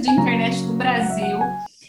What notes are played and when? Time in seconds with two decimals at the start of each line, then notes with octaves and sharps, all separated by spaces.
0.08 G#5
0.17 C#3 F#3 A#3 A#5
1.00 F#5
1.10 E5
1.22 F#5
1.41 G#5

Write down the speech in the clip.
de internet do Brasil,